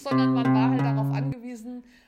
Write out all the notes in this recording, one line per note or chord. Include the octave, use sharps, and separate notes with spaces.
C3
C3
C#3